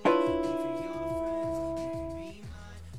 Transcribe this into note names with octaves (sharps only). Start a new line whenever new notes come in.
D4 E4 F4 B4 C#5 E5